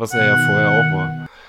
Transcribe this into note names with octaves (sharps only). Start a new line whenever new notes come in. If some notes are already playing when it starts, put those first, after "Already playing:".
B2 D#3 F#5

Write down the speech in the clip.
Was er ja vorher auch war.